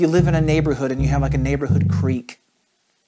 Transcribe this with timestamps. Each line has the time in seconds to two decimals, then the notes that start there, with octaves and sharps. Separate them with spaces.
0.18 B1 D3 F3
0.99 C2 D3
1.69 G2 D3 F3 G3